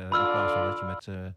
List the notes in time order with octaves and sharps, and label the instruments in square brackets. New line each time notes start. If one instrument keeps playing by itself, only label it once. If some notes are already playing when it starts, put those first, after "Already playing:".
[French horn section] D3 F4 D5 [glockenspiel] B5 E6 F6